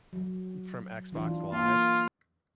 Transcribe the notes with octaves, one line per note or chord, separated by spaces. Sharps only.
F#3
E3 D4 F4
A#3 F4